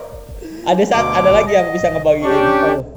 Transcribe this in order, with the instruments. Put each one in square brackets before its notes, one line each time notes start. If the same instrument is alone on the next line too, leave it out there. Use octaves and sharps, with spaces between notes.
[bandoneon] D2 B2 D6
D#5
[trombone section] C#4 D4 [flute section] G4 [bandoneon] C#6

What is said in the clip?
ada saat ada lagi yang bisa ngebagiin Oh.